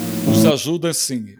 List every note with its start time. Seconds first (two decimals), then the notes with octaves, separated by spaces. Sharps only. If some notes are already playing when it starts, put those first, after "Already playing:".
Already playing: A2 F3 A#3 D#4
0.26 A2 E3 A3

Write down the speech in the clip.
nos ajuda assim.